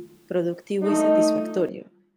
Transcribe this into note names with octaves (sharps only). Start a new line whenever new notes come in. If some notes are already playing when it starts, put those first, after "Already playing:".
A3 D#4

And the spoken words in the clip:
productivo y satisfactorio.